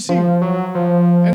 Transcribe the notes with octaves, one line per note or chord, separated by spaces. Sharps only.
F3
F#3
F3